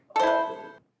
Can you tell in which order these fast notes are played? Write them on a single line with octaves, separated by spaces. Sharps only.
A4 C5 E4 B4